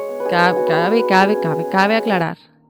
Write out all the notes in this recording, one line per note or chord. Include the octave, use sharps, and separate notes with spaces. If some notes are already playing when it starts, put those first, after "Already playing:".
Already playing: G#3 C#5
B3
B4
D#4 G#4
G#3
B3 F#4
G#3 B4
G#4
G#3
B4
G#3
C#4 G#4
C#4
G#3
G#3
G#3 F#5
G#3